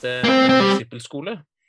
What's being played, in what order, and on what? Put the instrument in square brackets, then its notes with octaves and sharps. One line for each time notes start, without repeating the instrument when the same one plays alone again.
[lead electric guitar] A#3
C4
C4
G3